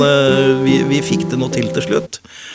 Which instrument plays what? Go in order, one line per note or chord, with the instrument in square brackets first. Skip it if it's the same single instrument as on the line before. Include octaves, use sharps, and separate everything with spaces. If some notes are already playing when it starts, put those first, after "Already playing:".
Already playing: [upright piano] C4
G3
E3
E3
C4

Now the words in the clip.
uh, vi, vi fikk det nå til til slutt.